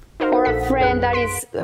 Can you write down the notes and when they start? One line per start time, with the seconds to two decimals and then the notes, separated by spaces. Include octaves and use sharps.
0.20 D#4 F#4 A#4 C5 F5
0.45 A#1 A4 F#5 B6
0.80 F#2 G#4 B4 F#6
1.13 C6 B6 D7